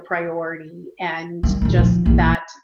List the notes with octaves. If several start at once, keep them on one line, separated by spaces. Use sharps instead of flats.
D#3 G3
A#2 D#3
F3
A#1 E3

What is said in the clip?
priority and just that